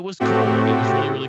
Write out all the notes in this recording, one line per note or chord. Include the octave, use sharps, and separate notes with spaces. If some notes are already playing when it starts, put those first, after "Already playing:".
A2 A3 C4 F#4 G4